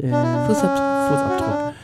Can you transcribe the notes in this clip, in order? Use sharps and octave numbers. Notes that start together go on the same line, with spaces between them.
D4
E4
D4
C#4
F#4
E4
D4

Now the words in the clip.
Äh, Fußabdruck. Fußabdruck